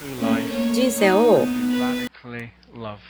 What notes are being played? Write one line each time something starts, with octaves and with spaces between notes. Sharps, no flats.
A3 A#3 C#4
A#3 C#5
D#4
B3
B4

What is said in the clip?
人生を